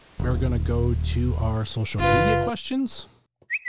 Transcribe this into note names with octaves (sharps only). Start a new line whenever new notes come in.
D#1
F#1 F4 B4